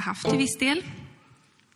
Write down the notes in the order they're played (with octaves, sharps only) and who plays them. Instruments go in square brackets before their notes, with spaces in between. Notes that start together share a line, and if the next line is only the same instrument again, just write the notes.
[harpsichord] E3 A3 C4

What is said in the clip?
haft till viss del.